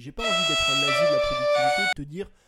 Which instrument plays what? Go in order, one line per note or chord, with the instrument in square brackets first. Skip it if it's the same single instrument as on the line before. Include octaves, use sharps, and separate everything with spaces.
[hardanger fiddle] E5
D5
D5
F#5